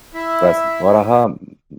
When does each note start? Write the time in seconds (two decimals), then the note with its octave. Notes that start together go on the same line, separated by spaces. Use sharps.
0.14 E4 E5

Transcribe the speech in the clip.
بس وراها